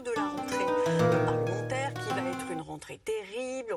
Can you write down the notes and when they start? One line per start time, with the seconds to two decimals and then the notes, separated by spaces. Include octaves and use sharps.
0.16 D4
0.37 C4
0.52 B4
0.68 D#4
0.86 E3
0.99 A#2
1.12 D#3
1.47 G#5
1.96 F#4
2.10 C4
2.33 C4